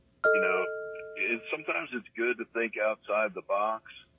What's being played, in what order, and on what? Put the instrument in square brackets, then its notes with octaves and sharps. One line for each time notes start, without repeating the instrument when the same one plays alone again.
[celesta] A4 D#5 F6